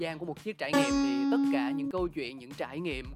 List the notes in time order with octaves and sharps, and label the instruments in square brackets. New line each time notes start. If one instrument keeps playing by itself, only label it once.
[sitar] C#4